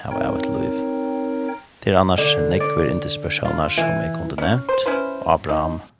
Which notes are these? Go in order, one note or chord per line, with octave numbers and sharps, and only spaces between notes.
C4 D#4 A#4 C#5 G5
D3
D5
F4
E3
C#4
C5
C#4 E4 B4 C5
D#4